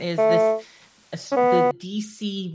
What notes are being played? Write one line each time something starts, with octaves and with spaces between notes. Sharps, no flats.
A3
C#4
B3